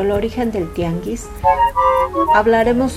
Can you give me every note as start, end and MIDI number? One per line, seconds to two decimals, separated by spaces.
1.43 1.53 73
1.43 1.53 78
1.43 1.53 81
1.43 1.53 84
1.55 1.69 73
1.55 1.69 82
1.76 2.03 72
1.76 2.03 82
1.76 2.03 83
1.76 2.03 86
2.14 2.22 64
2.14 2.22 73
2.14 2.22 85
2.27 2.37 75
2.27 2.37 82